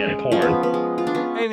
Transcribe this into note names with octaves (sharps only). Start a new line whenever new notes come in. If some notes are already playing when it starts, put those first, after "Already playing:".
Already playing: G#3 C#4
F3 C#4
B3
B3
G#3
F4
D4
B3 C#4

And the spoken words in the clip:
at porn. And